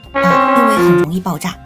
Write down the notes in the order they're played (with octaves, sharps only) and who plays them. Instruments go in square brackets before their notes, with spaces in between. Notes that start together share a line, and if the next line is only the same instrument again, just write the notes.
[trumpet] C#4
[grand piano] C4
[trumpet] C#4
[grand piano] F3